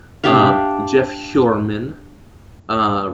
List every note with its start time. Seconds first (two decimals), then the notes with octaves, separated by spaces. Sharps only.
0.24 D4 G4 E5 F5